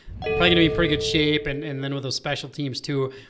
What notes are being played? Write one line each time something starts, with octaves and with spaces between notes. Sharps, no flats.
A4 D#5 F#5